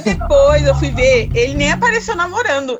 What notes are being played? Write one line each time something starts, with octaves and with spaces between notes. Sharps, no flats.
D1 A1
C#2
F#1 A2
E2 C3
F#3 F4
G2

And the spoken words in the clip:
depois eu fui ver, ele nem apareceu namorando.